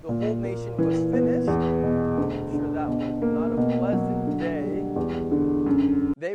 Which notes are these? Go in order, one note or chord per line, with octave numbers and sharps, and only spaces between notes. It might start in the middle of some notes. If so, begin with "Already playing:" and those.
A#2
A#3
E3
B3
E2
B2
D2
D3
B2
A#3
B2
F#3
D3
G3
E2
D3
F#2